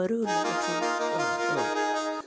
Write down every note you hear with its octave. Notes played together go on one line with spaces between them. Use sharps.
D#4 G#4
A#3 F4
D#4
A#3 F4
A#3 D#4
F4
F4 A#4
D#4 G#4
D#4 G#4
D#4